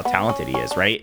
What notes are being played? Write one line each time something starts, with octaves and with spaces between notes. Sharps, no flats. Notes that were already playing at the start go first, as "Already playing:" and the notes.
B3
C#4
C#4
D4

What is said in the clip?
talented he is, right?